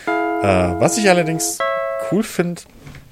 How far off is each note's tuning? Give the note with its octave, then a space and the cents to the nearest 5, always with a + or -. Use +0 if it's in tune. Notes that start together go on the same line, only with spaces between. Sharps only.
E4 +0 G#4 +30 F5 +15
C#5 -25 E5 +0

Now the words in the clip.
Äh, was ich allerdings cool finde,